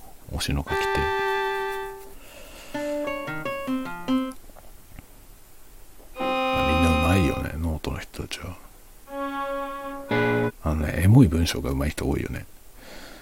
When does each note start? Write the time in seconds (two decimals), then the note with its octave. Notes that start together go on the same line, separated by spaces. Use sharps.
0.69 G4 A5
2.74 D4
3.07 C#5
3.27 D#3
3.45 C#5
3.67 C4
3.85 F3
4.08 C4
6.18 C4 D#6
9.09 C#4
10.11 A#2 D4 G#4 B4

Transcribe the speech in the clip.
う？推しの書き手。まあみんなうまいよねノートの人たちは。あのねエモい文章がうまい人多いよね。